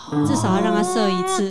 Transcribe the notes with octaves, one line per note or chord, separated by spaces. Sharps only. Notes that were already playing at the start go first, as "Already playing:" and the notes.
D3
G#2
A2
F#3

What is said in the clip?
至少要让他射一次哦。